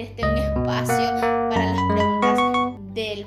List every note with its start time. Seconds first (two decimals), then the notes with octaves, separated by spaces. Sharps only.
0.22 C#2 D#5
0.56 B2
0.89 A#3 F#5
1.23 A#3
1.56 F#2 A#5
1.78 B5
1.90 G#3
2.00 B5
2.22 B3 C#6
2.38 C#6
2.54 C#6